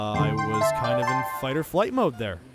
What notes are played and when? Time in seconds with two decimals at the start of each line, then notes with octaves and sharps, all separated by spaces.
0.14 E2 D3 G5 C6
0.37 G5 C6
0.54 C6
0.61 E5 A5
0.84 D5 G5
1.02 A5
1.07 G5 C6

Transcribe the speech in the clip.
I was kind of in fight or flight mode there.